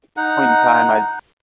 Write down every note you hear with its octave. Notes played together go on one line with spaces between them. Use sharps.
D#4 F#5